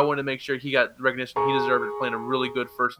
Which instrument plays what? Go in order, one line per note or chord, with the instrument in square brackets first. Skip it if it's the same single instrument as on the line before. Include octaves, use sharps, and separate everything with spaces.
[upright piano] G#4 A#5 C#6